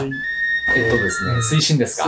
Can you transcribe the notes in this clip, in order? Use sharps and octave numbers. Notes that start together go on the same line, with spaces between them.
A6
A#6
A6
F6
E6
D#6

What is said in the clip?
水えっとですね、うん水深ですか？